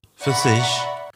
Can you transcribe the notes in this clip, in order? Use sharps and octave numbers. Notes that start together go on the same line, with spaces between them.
D5 E5 F#5 A#5 B5 C#6